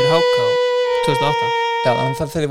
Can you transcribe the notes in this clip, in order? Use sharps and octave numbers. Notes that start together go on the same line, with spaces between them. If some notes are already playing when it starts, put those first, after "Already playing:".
Already playing: B4
A#4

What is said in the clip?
fyrir HK 2008 já, þannig að þeir